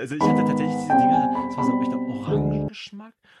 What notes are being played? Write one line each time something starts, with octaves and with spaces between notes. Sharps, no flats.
G#2 D#3 B3 B5
B2 G3 C4 G5
G#5
B5
B2 G3 C4 B5
D2 D3 G#3